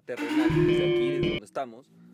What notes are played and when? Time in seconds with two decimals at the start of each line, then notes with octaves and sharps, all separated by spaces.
0.17 D4
0.28 D#4
0.39 E4
0.49 D#3 F4
0.68 D3
1.23 D3